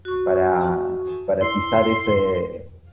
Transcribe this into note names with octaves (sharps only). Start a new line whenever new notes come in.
F#4 C#6
E4 C6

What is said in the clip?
para, para pisar ese,